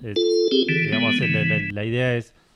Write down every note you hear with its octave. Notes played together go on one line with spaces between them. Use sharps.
F4 A4
C4 G4 G#4
D3 E3
D3 G#3 B3
C#3 E3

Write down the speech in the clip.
Eh, digamos, la, la- la idea es,